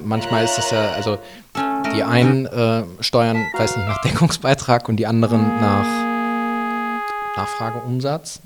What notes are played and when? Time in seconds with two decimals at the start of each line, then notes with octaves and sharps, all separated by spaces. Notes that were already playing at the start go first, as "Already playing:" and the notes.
0.15 F4 A#4 C#5 E5 A#5 F#6
1.55 A3 C#4 A4
1.84 A3 A#4 D#5
2.21 B2 D3 C#4 D#4 F#4
3.34 A#4 A5 B6
3.54 F#4 B4 F5 A#5
3.87 E5 C6 D6 E6
5.27 A#3 G#4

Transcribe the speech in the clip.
manchmal ist das ja, also die einen äh, steuern, weiß nicht, nach Deckungsbeitrag und die anderen nach Nachfrageumsatz